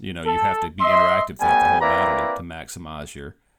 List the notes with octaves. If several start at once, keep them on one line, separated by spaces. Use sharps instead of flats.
A4
D#5 E5 C6
G3 A3 B3 G5 G#5
A#3 C4 E4 B4 D5 A#5